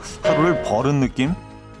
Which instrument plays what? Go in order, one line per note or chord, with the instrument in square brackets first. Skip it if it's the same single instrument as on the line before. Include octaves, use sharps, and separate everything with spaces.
[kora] F#3 A#3 D#4 [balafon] D#5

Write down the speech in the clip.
하루를 버른 느낌?